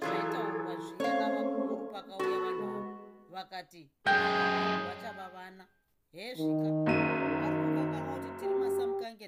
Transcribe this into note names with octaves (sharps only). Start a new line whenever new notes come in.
E3 F#3 F4 G#4 A4
A3 C4 C#4 C#5 F5
B3 F#4 A4
G#3
F#2 G#3 G#4 G5 G6
D#3
F#1 F#2 D#7
D#3
G4